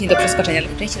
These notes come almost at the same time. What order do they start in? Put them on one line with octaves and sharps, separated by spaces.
D5 F5 F#4 C#5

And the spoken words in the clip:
nie do przeskoczenia, ale częściej